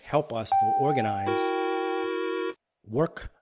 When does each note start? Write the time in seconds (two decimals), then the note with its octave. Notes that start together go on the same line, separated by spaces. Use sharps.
0.52 G5
1.26 E4 F#4 A#4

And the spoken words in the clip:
help us to organize work